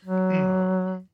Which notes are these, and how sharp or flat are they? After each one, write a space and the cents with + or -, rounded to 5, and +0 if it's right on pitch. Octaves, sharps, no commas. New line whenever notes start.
F#3 +10